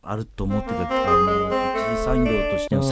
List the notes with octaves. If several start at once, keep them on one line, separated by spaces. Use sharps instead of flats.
C4
A#3
C4
G#4
G#3
C4
A3
D4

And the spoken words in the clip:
あると思うっていうかあの一次産業としての、うん。